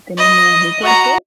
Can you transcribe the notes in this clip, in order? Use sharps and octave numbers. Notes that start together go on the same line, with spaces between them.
D#5
F#4 A#5